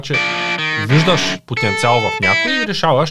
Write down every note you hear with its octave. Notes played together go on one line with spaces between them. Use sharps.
F3 D5
D#3
F#2 D3
A4
E4
D#4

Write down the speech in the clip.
че виждаш потенциал в някой и решаваш,